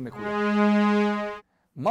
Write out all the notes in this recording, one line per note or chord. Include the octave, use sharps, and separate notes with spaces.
G#3